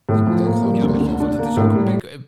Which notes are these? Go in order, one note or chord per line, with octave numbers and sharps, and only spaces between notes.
A2
F3
A#3
G3
D2
D3
D4
A#3
A2
G3